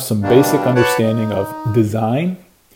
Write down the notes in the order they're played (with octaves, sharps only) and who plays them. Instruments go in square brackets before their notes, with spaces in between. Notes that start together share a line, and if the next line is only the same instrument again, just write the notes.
[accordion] B2 D#3 G3 A#3 D4
B4 C#5 F#5 A5 D6 F#6
D#4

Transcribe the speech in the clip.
some basic understanding of design